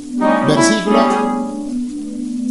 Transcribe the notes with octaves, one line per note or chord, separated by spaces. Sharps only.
G3 C#4 D#4
E4
G3 C#4 G#4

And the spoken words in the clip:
versículo